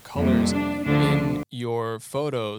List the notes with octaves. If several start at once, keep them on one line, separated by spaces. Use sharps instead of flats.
F2 C3 G3 A#3
D4
D2 D3 F3 D4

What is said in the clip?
colors in your photo.